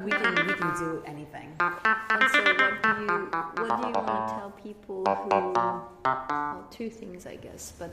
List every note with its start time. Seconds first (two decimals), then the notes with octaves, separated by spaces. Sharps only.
0.11 D4
0.24 A#3
0.37 D4
0.49 D4
0.62 F3
1.60 F3
1.85 A3
2.10 A3
2.21 C4
2.34 D4
2.46 D4
2.59 C4
2.84 A3
3.09 F3
3.33 E3
3.57 F3
3.70 A#2
3.83 A2
3.94 G2
4.08 A2
5.06 G2
5.31 G2
5.55 A#2
6.05 C3
6.30 D3